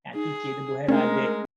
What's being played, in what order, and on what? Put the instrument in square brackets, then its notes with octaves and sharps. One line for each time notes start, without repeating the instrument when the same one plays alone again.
[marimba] D#4 [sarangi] G#4
[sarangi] G#3 [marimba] A3 D4 [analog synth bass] C#4 [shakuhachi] A#4